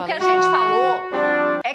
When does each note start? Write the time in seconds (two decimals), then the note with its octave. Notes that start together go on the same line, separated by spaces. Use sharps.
0.20 F#4
1.11 F3 G3 C4 D4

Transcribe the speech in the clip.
o que a gente falou é